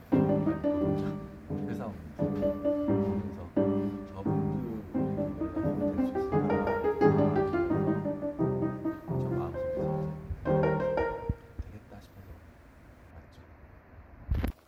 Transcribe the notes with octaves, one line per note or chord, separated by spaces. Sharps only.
G#2 D#3 G3 C4
D4
D#4
D4
G#2 D#3 G3
G2 D3 G#3
G2 D3 G#3 D4
D4
D4
G#2 G3
G#2 G3 D4
G#2 D#3 G3
G#2 D#3 G3 C4
D4
D#4
D#4
G2 D3 G#3 D4
D4
C4
G4
G2 D3 G#3 G#4
A#4
A#4
G#4
G#2 D#3 G3 G#4
D4
G4
F4
G#2 D#3 G3 D#4
D#4
D4
D4
F2 C3 G3 D#4
D#4
D#4
F2 C3 G3
F4
C5
D#2 D#3 G3
D#2 D#3 G3 C5
A#4
C5
A#4